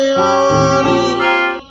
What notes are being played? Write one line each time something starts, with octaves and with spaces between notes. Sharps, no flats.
F#2 G4 G5 A5 B5
D#2 A2 C4
A#1 D3 A#3 F4 A5 E7
F4 C5 G5 A#5 E6 F6 G#6